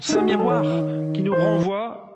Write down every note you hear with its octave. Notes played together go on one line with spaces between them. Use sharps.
D#4
G#4
A3 F#4
G#3 G#4
F#3 A4
E3 C#5
D#3
E3
D#3
E3 C5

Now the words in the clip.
c'est un miroir qui nous renvoie